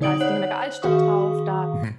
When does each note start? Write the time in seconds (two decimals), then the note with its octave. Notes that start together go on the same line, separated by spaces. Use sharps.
0.01 D3 D#4 D5 D#6 D7 F#7
0.20 C5 C#5 F#5 F#6 F#7
0.82 D#3 F#4 G#4 F5 C#6 D#6